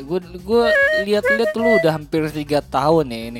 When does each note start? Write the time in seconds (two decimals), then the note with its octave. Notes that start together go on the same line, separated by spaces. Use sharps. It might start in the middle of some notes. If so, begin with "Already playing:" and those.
0.62 D#5
0.75 C#5
0.88 D#5
1.23 B4
1.28 C#5
1.43 D#5
1.60 E5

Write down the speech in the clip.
Gue gue lihat-lihat lu udah hampir tiga tahun ya ini.